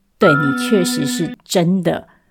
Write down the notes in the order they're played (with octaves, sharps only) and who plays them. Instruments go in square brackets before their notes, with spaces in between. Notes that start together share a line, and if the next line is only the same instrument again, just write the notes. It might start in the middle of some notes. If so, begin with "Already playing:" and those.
[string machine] B3 A6 [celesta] E6 F6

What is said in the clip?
对你确实是真的。